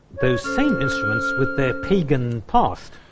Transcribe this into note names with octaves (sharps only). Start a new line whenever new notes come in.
C#5
C#4 A4 C5 F6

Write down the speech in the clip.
those same instruments with their pagan past.